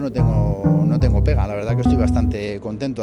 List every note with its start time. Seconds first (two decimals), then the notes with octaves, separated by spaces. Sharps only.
0.18 A1 A#2 D#3
0.64 D#3 F3 D4
1.00 C2 G2 C3
1.69 B2
1.85 C2 F2 B3